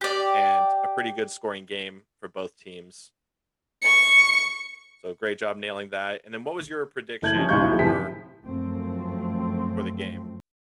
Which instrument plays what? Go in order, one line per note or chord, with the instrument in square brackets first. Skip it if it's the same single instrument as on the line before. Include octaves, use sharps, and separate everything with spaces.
[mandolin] G4 D5
[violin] C#6 C#7
[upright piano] F#1 A3 G6 G#6 F#7
F3 G3 C#4
B1 C3 G#3 F5 C#6 G6
D#2 F#3 E4
F#1 A2 C3 F3 G#4 B6
[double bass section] F#2 F3 A3 C4